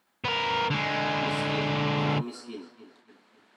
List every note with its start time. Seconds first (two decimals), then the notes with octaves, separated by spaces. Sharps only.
0.25 B3 A#4
0.71 D3 G#3